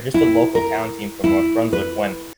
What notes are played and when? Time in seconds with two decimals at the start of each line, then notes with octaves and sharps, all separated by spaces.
0.14 E4
0.55 A#4
1.24 E4
1.73 B4